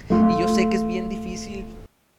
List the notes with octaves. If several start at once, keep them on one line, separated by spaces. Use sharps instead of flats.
A3 F4